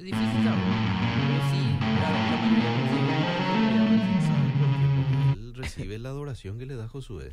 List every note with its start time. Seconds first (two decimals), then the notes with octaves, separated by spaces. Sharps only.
0.12 A2
0.34 A2
0.55 F#2
0.71 A2
0.87 F#2
1.02 A#2
1.18 C#3
1.70 F#2
1.81 A2
1.96 F#2
2.13 A2
2.29 A#2
2.44 A2
2.60 A#2
2.76 C3
2.92 C#3
3.08 D#3
3.23 F3
3.39 F#3
3.55 A3
3.70 A3
3.86 A3
3.97 A3
4.02 F#3
4.18 D#3
4.34 C#3
4.44 C3
4.55 C#3
4.97 C3
5.13 C#3